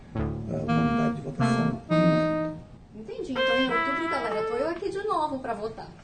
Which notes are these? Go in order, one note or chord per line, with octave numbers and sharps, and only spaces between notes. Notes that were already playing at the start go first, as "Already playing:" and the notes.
D2 A2
A#3
C3 A3 A#3
E3 D#4
C5
E4
A4